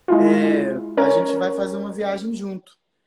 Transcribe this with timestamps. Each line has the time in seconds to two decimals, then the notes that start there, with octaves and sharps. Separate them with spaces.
0.08 G#3 E4 F4
0.97 C#4 A#4 C#5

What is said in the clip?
é, a gente vai fazer uma viagem junto.